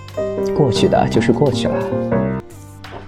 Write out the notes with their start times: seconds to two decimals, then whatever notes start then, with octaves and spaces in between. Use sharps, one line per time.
0.17 G3 D#5
0.37 G3
0.56 G3
0.76 C2
0.95 C2
1.14 A#2
1.33 G3
1.53 A#2
1.65 C5
1.72 G3 C#5
1.91 A#2 C5
2.11 C2 C#5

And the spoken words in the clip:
过去的就是过去了。